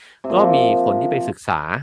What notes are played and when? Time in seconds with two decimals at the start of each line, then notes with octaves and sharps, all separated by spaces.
0.24 C3
0.30 A#2
0.35 F3
0.41 C3